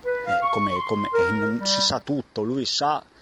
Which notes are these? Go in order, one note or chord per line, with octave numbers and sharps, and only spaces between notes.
B4
F5
C#6
C6
A#4
G3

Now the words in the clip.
eh, come, come, eh, non si sa tutto, lui sa